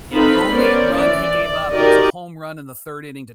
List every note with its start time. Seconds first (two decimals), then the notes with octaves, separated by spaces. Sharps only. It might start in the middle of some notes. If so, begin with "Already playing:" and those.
0.11 C4 D#4 F4 A4 B4 B5
0.51 B3 C#4 A#4 C5 D5
0.93 E3 D5
1.40 D5
1.72 D#4 F#4 G4 A#4 D5 D#5